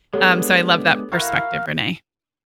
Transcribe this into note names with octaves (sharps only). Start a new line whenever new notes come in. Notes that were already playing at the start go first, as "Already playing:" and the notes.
G#3 B3 D4 G4 A4 C#5
E4 F#4 A#4 F5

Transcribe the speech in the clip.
Um, so I love that perspective, Renee.